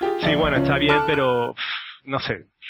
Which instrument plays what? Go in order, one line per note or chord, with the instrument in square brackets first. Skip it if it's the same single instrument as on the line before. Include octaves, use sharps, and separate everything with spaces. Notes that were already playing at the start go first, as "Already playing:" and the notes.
[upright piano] F4 G4 G#4
A#1 D5 E5 F#7
C#2 F3 C#4
A4 A5 B5 D6 F6 F#6
F#6